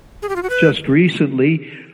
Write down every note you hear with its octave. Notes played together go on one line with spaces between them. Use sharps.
G#4
G4
F4
F#4
B4